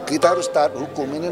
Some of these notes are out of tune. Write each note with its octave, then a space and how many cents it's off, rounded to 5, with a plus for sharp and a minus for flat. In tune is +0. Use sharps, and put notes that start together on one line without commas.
C5 +0 D6 +0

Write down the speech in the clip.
Kita harus taat hukum, ini